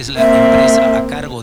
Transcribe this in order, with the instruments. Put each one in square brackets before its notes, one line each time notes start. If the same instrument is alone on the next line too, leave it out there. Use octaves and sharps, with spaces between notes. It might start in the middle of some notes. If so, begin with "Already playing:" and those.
[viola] A#3 C4 [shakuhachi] E5